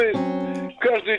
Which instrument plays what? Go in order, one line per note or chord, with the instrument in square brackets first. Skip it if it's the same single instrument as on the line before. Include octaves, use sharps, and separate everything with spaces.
[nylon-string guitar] F#3 C4 C#4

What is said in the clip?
есть каждый